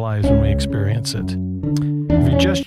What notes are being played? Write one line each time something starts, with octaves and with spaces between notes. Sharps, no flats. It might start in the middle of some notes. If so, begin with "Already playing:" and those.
C#2 C#4
C#3
F#2
D3
E2 D4
C#4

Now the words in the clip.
lives when we experience it. If you just